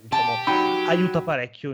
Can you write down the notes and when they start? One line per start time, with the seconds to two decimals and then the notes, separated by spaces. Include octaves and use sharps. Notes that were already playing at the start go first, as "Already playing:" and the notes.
0.12 G4 A5
0.47 F#3 D#4 G5 B5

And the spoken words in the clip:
diciamo Mhm. aiuta parecchio